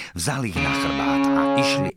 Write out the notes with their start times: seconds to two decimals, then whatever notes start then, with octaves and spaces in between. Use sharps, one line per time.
0.57 C#3
1.06 C#4